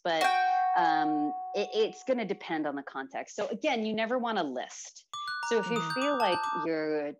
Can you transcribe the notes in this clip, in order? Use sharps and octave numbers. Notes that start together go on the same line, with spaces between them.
F#4 G5
D6
F#6
A#5
F7
D#6
G6
D6
A5
G6
D6